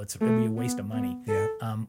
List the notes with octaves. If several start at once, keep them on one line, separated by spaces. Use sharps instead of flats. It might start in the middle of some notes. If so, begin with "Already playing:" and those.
A3
B3
B3
A4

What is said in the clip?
It's it'd be a waste of money. Yeah. Um,